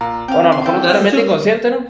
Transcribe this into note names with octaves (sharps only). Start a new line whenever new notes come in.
A#2 F5 A#5
C4 C#4 G4 F5
C6
D#3 E3 C#4 G4 A4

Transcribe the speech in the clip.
Bueno, a lo mejor no ¿Le has totalmente hecho- inconsciente, ¿no?